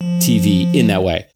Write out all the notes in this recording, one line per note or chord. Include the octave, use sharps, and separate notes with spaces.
F3